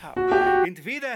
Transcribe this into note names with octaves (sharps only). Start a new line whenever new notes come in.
F#4
G4
F#4